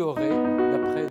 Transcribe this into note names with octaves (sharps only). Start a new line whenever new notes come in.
D#4
B3
D#4
F#4
F#4